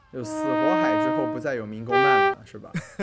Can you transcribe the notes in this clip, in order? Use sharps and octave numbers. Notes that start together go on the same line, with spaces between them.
D#4
G4